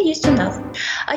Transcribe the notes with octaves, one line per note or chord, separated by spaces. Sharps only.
D#2 G#2 B2 B3 C4 D4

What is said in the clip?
есть у нас. А